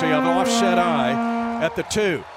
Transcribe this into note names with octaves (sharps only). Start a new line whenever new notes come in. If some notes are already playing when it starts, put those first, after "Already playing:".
Already playing: C4
A#3
A#3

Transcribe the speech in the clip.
They have offset I at the two.